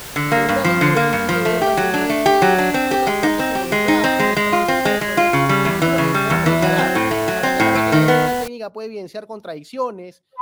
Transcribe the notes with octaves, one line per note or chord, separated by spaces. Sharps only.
D3
A#3
G2
F3
D3
A#3
G2
F3
A3
G4
F#3
D4
A3
G4
F#3
D4
C4
G4
G#3
D#4
C4
G4
G#3
D#4
C4
G#3
G#3
F4
C4
G#3
G#3
F4
C#3
G3
E2
E3
C#3
G3
E2
E3
F#3
C4
A2
A3
F#3
C4
A2
A3
D#3
B3